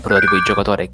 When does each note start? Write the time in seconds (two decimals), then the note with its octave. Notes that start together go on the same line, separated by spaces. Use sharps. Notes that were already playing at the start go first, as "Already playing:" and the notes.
0.11 F#6
0.16 G6
0.22 D7
0.28 D6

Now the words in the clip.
prototipo di giocatore